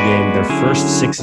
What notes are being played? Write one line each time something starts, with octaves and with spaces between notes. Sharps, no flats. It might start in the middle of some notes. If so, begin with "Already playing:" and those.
Already playing: G#3 B3 F#4 B4 D5
D3 F#3 C#4 E4 G#4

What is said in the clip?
game their first six